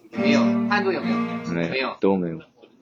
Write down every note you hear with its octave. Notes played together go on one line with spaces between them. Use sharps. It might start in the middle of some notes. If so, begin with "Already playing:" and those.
A#2 G3 A3
A#2 F3 G#3 A#3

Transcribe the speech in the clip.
没有。宽度有没有？没没有都没有，